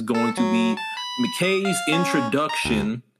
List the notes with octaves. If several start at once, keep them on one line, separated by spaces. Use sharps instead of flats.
A4
F#3
A5
B5
D#6
F5
C#4
A#5
D2